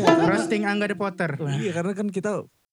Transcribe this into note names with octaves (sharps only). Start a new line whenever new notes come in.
E4 F4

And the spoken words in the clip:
roasting Angga The Potter. Iya karena kan kita